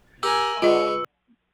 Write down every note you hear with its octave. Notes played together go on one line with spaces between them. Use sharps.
G4 A#4 G#5 E6
G#3 F4 B4 D#5 C#6